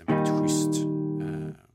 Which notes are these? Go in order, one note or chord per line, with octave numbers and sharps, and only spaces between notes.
A#2 D#3 G3 D#4